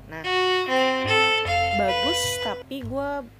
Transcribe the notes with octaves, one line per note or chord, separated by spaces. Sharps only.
F#4
C4
A4
F5
B4